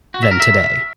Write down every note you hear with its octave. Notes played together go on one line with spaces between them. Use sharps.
F#4
E5
A#4
E5